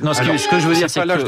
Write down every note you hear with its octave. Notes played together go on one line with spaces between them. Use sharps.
D4 G4 A4 A5
G#4 G#5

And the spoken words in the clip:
Non, ce, que, alors, ce que je veux dire, c'est pas l'âge que...